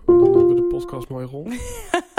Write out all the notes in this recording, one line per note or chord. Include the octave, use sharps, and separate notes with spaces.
F4
G4
F4